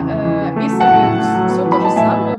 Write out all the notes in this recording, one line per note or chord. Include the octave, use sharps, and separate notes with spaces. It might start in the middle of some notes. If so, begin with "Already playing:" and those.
Already playing: E2 C#3 E3
E2
E3
C#3
A3
F#3
F#5 A5
A2
A2
A3
F#3
B3
E3
B5
D#4 A5
A2 E5 G#5
B3